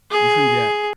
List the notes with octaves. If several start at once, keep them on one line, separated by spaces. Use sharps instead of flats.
G#4